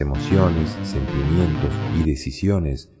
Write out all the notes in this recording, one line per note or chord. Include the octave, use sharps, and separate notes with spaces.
A#2 D3
C3 D#3
A#2 D3
G2 A#2
G#2
G2
G#2
D3 F3
C3 D#3
A#2 D3
G#2 C3
G#2 C3
D#3
A#2 D3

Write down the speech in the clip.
emociones, sentimientos y decisiones